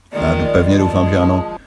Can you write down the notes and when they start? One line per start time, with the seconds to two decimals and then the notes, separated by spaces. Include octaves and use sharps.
0.13 D#3 F3 G#3 D5
0.78 F3 G#3 A5